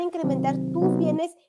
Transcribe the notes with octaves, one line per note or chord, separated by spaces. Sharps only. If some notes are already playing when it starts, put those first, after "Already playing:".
C2 C3 D#3 F#3 C4
C3 F#3 B3 D#4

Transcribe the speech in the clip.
a incrementar tus bienes